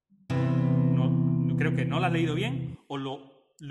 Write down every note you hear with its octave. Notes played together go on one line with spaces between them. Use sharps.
E2 C3 E3